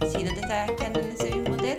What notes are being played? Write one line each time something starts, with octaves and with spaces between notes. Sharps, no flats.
D#3
A1
B5
F#5
A#3
C#4
D#3
A#2
G4
C2
G4